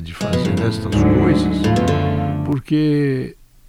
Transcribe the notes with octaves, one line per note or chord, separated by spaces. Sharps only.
F#2 C#3 F3 G#3
B2
A2
A2
D2 G#2 D3 F#3
F#2 A2 C#3 F3 A3 F4
B2
D3